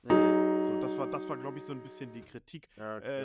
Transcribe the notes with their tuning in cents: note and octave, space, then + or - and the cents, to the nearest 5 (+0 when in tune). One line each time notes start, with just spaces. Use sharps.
F#3 +30 D#4 +0 G#4 +0